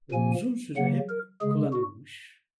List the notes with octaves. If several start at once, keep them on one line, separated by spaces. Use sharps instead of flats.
A#2 F3 A#3 G#5
C#3 F#3 A#3 F#5
A#4
C#3 G#3 G#4
F#4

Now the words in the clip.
Ve uzun süre hep kullanılmış.